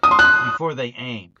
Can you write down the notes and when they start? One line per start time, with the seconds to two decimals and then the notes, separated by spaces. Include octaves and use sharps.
0.03 D#6
0.11 C6
0.19 F#6